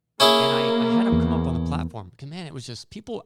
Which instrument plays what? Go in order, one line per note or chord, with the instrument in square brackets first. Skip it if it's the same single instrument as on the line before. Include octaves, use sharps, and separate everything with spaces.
[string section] A#3 [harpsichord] C#4 E4 G#4
[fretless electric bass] E2